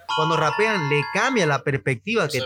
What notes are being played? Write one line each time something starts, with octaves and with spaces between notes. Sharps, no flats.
A5 B5 C#6 F6 D#7 F#7
A#5 A6
C7
G#6
C7